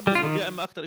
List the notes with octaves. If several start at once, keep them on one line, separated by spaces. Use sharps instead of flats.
G3
F4
D#3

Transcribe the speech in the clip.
بزبط. يا إما أكثر